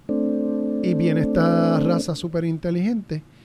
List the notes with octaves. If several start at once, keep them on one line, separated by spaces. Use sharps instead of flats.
A3 C4 D4